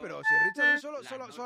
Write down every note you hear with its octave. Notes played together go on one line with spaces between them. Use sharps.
A5
D4